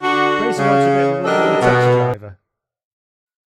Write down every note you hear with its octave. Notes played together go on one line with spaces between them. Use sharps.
D3 D4 F#4
C#3
F#3 G3 D4 A4 A#4 D#5
B2